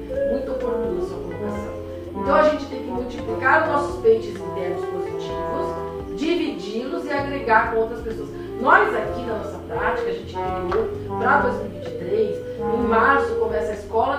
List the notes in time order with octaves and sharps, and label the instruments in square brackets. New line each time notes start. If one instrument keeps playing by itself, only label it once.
[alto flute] C5
C#5
C5
B4
[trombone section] A3 [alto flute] A#4
[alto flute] G4
F#4
G4
G#4
[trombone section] G#3 [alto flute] G#4
[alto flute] A4
G#4
F4
[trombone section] G3 [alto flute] C4
[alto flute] C4
C#4
D4
[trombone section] F#3 [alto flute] C4
[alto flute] D4
[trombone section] F3 [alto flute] E4
[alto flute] F4
[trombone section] F3 [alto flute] F4
[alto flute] F4
F#4
F4
[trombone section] E3 [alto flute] G4
[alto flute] G4
F#4
G4
[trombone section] E3 [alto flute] G4
[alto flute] D#4
E4
F4
F#4
F4
F4
G4
G#4
[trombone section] F3 [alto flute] A4
[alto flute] A#4
B4
A#4
[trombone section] F#3
[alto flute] E4
F4
G4
G#4
[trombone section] G3 [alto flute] G4
[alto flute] G#4
D5
D5
B4
A#4
B4
[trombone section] G#3 [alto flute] A#4